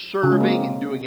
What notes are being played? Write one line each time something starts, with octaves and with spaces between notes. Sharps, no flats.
C#3
G#3
A#3
C4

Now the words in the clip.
serving and doing